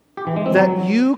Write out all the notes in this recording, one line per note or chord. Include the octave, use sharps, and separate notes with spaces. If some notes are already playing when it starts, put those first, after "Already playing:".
G4
E3
G#3
C4
F#3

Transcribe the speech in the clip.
that you